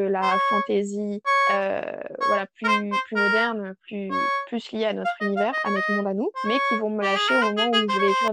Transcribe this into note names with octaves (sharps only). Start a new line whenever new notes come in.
C5
C#5
C#5
C#5
A#4
C5
C5
A#4
C#5
F5
D#5
F5
D#5
C#5
D#5
C5
C#5
G4
G#4
A#4
C5
G#4
G#4
C5
C#5
C5